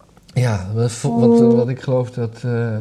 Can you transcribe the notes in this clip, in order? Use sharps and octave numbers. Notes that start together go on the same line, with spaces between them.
A#3